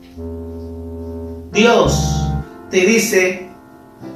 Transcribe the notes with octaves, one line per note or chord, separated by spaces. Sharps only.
E2
C#2 D#3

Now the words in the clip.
Dios te dice,